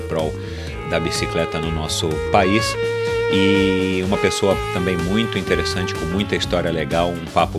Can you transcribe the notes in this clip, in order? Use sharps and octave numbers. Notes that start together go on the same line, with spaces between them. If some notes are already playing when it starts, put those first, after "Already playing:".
Already playing: A#4
G#4
A#4
C#5
A#4
G#4
G#4
G4
G4
G4
G4
C#4
C4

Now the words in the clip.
prol da bicicleta no nosso país e uma pessoa também muito interessante, com muita história legal, um papo